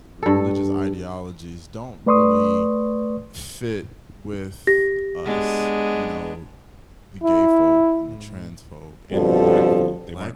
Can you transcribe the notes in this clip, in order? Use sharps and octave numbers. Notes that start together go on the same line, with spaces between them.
G2 A4
A3 B4 D5 C6 C#6 D#6
G4 A#6
G#3 B3 D4
E4
B2 D3 F3 G3 C4 A4